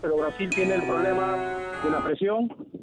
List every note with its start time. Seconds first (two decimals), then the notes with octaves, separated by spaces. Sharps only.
0.18 A3 B3
0.52 C3 F3 E4 F#4 D#7
0.97 F#3
1.73 F2 D4 G#4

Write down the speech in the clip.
pero Brasil tiene el problema de la presión.